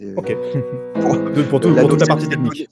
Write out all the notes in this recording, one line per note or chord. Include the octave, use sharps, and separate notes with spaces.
B2 F#3 B3
A2 E3 G#3 C4 E4
D#3 F#3 A#3 D4